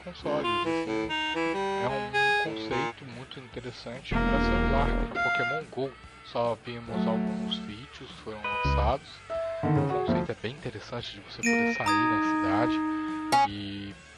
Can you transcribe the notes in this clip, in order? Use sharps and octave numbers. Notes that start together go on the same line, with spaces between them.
C#2
F4
E3
A2
D#4
E3
G3
G#3
G#4
A2
A#2
E1 A#3
F5
F#3 A3
B4 D#5
C#2
E5
D3 D#3
C#3
F#4 G#4
D2 F3 A3
A#3 A#6 D7 D#7
D#4 A#5 D#6 G#6
C#4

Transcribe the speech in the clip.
consoles, e sim é um conceito muito interessante para celular, que é Pokémon Go. Só vimos alguns vídeos que foram lançados. O conceito é bem interessante de você poder sair na cidade e